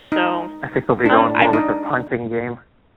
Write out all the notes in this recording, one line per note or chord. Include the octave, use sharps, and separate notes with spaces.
D#4
D4
D4
D#4